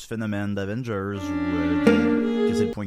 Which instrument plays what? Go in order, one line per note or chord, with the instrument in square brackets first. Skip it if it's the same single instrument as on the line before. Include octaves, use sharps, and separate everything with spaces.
[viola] C#4 D4
[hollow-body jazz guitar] A#3
[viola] G#4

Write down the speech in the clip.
phénomène d'Avengers ou des que c'est le point